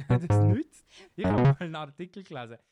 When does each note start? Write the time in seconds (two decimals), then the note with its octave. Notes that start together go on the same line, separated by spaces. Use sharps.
0.10 B2
0.30 G#2
1.24 F#2
1.30 G#2
1.38 B2
1.45 C#3